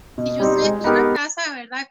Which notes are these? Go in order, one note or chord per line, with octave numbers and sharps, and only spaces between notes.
B2
G3 C4 D#4
G#3
B3 D#4 G4 A#4